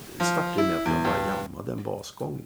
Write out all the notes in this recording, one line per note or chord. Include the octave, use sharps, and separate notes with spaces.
F3
E4
E2
G2